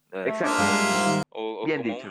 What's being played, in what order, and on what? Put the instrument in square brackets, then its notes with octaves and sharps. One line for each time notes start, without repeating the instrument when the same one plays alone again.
[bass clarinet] A3
[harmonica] A#3 F4 E5 [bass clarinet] D4 [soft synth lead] D#6
[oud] F#3 G#3 G4 [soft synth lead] F5
[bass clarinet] G#2 [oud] F#3 G#3 G4
[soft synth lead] D#3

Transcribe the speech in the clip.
Es- Exacto. O, Bien como dicho.